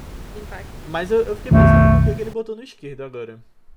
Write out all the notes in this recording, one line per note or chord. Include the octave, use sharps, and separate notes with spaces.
B1 F2 D#3 A3